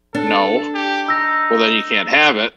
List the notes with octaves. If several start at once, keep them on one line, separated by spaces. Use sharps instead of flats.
D4 A4
G4
D#4 E6 A#6